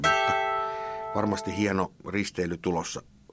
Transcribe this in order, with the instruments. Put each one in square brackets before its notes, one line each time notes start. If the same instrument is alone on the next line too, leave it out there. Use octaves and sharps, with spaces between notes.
[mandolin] G4 A4 E5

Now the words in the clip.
Mutta varmasti hieno risteily tulossa.